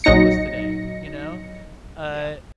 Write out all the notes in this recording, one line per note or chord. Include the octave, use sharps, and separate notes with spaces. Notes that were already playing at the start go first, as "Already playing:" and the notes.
A#1 F#3 D#4 A#6 C#7